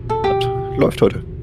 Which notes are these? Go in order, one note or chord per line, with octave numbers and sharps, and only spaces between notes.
A4
G4